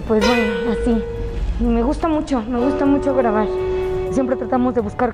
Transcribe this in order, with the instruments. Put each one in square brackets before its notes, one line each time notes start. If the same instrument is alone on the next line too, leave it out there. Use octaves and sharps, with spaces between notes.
[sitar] A#4 B4
[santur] B3 D4 [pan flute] F#4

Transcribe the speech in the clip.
pues bueno, así. Y me gusta mucho, me gusta mucho grabar. Siempre tratamos de buscar